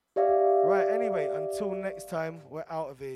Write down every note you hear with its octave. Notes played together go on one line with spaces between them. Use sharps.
G4 D5 E5 F5